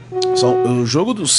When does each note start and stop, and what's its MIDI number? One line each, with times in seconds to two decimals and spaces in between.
0.13 0.81 66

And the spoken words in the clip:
Só, o jogo, do,